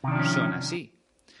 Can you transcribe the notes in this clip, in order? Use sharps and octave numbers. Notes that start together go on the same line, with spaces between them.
C3 D#3 F3 C#4 D4